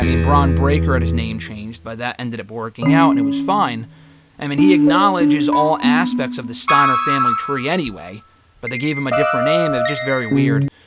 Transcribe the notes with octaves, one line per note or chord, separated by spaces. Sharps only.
E2
D#3 C#4
D4
C#5
D4
B5
B3
C#6 D#6 E6 G#6
C7
D#5 F5 D6 E6 F#6
A#6 C7
C#3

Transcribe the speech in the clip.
I mean, Bron Breakker had his name changed, but that ended up working out and it was fine. I mean, he acknowledges all aspects of the Steiner family tree anyway, but they gave him a different name. It was just very weird.